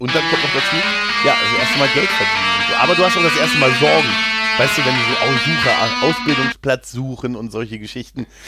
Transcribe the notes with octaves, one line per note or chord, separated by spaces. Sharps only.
E3
F#3
G3
G#3
A#3
A3
A#3
A3
G3
A3
A#3
A#3
A#3
A#3
B3
B3
A#3
A#3
A3
A3
A3
G#3
A3
A#3
A#3
A#3
B3
A#3